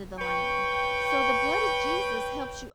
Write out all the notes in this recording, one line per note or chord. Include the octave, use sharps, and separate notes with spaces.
B4 C#5 G5 C#6